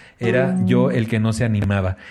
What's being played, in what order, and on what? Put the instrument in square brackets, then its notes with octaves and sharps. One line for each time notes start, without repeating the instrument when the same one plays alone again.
[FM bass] F#3